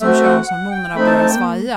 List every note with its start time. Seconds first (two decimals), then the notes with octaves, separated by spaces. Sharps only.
0.01 A3 C4 F#4 E5
0.18 E5
0.25 F#5
0.48 F#5
0.71 G5
0.95 A3 C4 D#4 B5
1.07 A5
1.18 A5
1.30 G5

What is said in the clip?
som könshormonerna börjar mm. svaja.